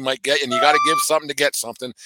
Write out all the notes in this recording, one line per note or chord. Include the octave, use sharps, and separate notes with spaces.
E5
F#5
D6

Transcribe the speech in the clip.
might get, and you got to give something to get something.